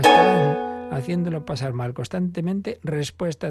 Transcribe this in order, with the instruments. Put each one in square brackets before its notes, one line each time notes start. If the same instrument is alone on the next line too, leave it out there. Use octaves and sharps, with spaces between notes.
[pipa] B3 A4 C#5 G#5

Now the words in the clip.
estaban haciéndolo pasar mal constantemente. Respuesta